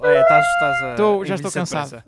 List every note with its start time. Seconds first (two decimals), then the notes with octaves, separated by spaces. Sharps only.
0.04 B4
0.15 E5
0.26 F5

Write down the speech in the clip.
É, estás, estás a. Tô, já estou cansado.